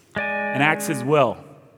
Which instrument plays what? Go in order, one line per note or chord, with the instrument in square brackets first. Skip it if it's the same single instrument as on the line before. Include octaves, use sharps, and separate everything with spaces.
[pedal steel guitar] G#3 D5 G#5